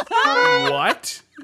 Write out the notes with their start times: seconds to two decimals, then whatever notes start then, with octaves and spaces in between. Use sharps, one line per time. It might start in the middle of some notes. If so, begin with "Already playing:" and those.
0.15 A4
0.25 C#4
0.35 B4